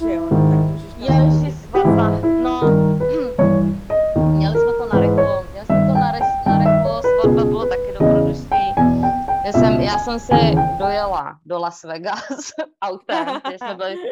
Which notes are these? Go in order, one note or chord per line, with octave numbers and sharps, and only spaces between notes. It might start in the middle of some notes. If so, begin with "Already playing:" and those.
Already playing: E4
G#2 D#3
D#2 D#3
G4
G#2 E3 E4
E4
G2 D#3 A#4
B4
G2 E3 C#5
D#5
D#2 D#3
A#4
G#2 E3 B4
C#5
G2 D#3 E5
G5
G5
G2 D#3 G5
E5
C#5
B4
C#2 B2 G#4
B4
E2 C#3 E3 D#5
G5
E2 B2 G#5
G5
G5
C#2 B2 E5
G#5
D#2 C#3 E3 G#5
G5
G5